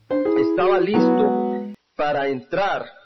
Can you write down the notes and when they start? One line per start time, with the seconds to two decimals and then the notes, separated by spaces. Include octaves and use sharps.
0.11 D4 C5
0.25 E4 G#4
0.59 F#4
0.94 F#3 B3 E4 F#4
1.17 G#3